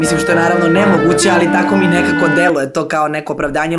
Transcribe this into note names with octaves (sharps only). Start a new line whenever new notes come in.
C2 A#4
A#2 G3
C2
A#2 G3
C2 A4
A4
A#2 G3 F4
E4
C2 D4
A#2 G3
E2
E3 G3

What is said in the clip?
Mislim što je naravno nemoguće, da, da. ali tako mi nekako deluje to kao neko opravdanje.